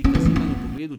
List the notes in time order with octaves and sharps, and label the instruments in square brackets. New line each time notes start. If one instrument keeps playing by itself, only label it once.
[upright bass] C#4
E3
A3
B3